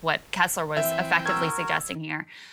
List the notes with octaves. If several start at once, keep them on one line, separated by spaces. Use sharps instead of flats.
E3 C4 E5 G5
F#4 A#4 E6 G#6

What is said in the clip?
what Kessler was effectively suggesting here.